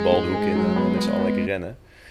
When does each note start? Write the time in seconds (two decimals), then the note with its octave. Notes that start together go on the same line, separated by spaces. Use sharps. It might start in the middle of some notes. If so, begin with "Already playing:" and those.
Already playing: G#3 G#4
0.12 G#2
0.33 G#4
0.55 F#3
0.76 B3
0.97 B3
1.19 B3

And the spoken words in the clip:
bal de hoek in en eh, met z'n allen lekker rennen.